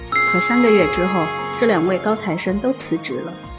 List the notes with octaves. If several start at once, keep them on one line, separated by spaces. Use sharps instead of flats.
G#4 C#6 E6 C7